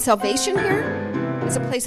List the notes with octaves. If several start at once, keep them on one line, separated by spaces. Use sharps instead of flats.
C4 C5 F#5
D#1 A4 G#6 A6 D7
G2 D#3 G#6
G#3 B3 C5 D5
C3 E3 C4 E4
G#2 C3 E3 A#3 F4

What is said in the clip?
salvation here as a place